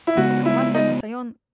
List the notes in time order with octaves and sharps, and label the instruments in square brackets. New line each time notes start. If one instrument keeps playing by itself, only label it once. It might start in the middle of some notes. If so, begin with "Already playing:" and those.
[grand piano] E4
[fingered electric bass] C#3 G#3 B3 [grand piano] F#4
[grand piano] E4
D#4